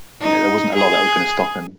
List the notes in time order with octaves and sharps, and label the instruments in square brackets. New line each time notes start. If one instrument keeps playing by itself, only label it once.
[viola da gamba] D#4
G#4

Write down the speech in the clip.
you know there wasn't a lot that was going to stop him.